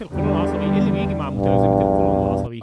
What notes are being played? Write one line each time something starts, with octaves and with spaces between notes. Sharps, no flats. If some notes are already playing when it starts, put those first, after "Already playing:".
E2 D3 G3
A#1 E2 G2